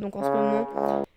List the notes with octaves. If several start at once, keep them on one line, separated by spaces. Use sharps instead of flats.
C#3
C#2